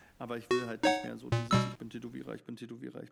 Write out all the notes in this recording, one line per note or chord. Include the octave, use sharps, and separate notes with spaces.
F#4
D#4 C#5 F#5
A#2
B2 G3 E6